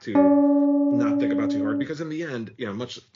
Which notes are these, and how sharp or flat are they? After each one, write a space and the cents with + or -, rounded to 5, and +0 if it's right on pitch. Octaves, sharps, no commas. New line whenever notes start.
C#4 +40 D5 -10